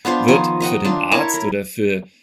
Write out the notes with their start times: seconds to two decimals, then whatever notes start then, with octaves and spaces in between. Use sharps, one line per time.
0.05 B3 D4 F4 C5
0.28 D#3 F3 D#5 G#5
0.60 A#4 D#5 F#5 G5
0.85 D4 F4
1.11 E4 A#4 C#5 A5
1.34 A#4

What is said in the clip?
wird für den Arzt oder für